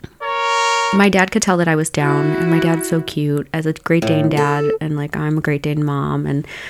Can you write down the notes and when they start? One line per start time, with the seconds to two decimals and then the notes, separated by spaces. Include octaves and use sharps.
0.22 A#4 C#5
2.01 E4 F#4
4.02 A2
4.37 A4